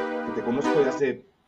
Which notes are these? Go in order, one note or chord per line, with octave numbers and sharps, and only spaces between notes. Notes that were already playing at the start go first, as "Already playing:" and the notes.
Already playing: A#3 D#4 G4 B4
B3 D#4 G4 B4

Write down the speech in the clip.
que te conozco de hace,